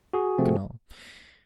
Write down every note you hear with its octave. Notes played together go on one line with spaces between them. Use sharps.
F#4 G#4
C3 F3 A3 C4